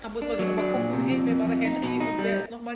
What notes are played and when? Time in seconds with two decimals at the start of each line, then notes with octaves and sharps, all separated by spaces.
0.22 D4
0.39 F#3
0.58 D4
0.75 A#2
0.93 C3
1.11 F2
1.30 F2
1.47 F2
1.65 D#4
1.84 B2
2.00 D#4
2.18 G3